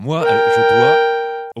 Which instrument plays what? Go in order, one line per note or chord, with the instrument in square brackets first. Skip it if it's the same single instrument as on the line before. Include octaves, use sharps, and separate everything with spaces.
[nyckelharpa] A#4 G5